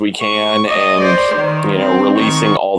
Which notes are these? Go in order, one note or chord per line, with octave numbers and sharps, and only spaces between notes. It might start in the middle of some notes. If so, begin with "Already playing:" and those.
C#6
D#5
C5 D5
D#3
C4
D#3 C#6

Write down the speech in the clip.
we can and you know releasing all